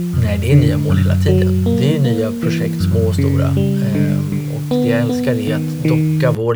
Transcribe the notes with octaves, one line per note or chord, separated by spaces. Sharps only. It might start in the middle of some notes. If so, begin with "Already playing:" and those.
Already playing: F3
F2
D3
F#2
F#3
A#3
A#3
E3
F#2
C#3
G3
D3
D3
B3
B3
D#3
D#3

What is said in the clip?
Nej, det är nya mål hela tiden. Det är nya projekt, små och stora. Ehm, och det jag älskar är att docka vår